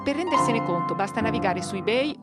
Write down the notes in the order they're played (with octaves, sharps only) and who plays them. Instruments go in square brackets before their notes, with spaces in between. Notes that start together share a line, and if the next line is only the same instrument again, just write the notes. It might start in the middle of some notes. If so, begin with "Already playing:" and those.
Already playing: [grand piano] G2 G3 C4 C6
A#5
D3 F3 C4 C6
G2 D3 F3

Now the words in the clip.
Per rendersene conto basta navigare su eBay